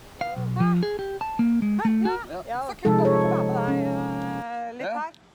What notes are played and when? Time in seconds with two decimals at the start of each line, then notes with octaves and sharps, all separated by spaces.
0.21 F5
0.37 B1
0.60 F3
0.83 G#4
0.99 G4
1.21 A5
1.39 A#3
1.62 G#3
1.85 A3
2.05 F#4
2.85 C3 F3 G#3 D#4 A4
3.05 C#5
3.68 C#4